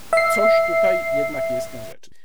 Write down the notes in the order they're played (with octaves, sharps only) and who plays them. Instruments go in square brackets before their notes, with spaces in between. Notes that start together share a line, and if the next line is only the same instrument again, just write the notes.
[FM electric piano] E5 C7